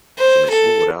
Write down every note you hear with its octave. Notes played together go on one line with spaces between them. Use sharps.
C5
A4